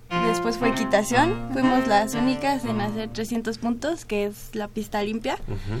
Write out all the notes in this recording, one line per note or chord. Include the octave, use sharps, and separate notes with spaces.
F3 F4
C3 C4
A#2 A#3
C3 C4
D3 D4
A#2 A#3